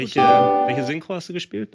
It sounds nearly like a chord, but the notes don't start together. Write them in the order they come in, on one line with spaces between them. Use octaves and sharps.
G4 B3 D4